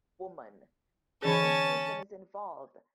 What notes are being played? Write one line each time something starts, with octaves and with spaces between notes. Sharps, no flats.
D3 E3 C#4 G#4 A5